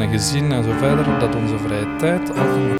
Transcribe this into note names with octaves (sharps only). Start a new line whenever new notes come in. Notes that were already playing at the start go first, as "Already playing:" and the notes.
Already playing: D#2 D#3
D4
D2 D3
C#2 C#3
C#2 C#3
D4
C2 C3 D4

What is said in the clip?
een gezin en zo verder, dat onze vrije tijd altijd maar